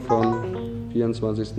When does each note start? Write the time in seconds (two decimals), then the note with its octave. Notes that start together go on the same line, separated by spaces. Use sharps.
0.09 G#4
0.21 F#4
0.32 B4
0.44 F#3
0.55 A#3